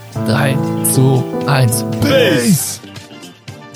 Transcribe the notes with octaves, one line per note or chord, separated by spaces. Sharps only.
A2
E3
G4
B3
A2
E3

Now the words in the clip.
3, 2, 1. Base!